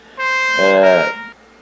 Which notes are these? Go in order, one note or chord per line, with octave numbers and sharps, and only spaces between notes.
C5
A#4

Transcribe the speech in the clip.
É,